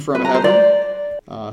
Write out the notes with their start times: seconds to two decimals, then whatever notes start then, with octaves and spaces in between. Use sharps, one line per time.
0.15 B4
0.25 A#5
0.34 C5
0.44 D5